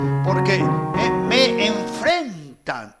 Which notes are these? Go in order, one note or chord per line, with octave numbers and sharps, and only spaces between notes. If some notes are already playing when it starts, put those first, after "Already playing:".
Already playing: C#3
F#3
D#3
F#3
A#3
D#4